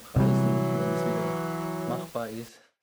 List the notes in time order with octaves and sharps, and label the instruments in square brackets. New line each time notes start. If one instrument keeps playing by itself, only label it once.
[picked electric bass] C3 G3 [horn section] E3 F#3